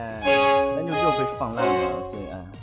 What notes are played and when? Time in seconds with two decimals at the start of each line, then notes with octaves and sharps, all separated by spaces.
0.24 C#4 G#4 C#5 G#5
0.90 G#4 D#5 G#5
1.56 C#4 F#4 C5